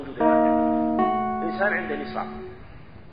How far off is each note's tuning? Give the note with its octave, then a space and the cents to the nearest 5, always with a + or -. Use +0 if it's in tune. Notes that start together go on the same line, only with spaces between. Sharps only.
A#3 +0 D#4 +20
A3 -15 F#4 +0